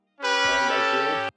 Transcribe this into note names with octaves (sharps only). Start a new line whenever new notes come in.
C#4 G4 B4
A4